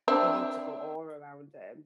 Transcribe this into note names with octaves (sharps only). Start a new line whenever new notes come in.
C4 D4 E5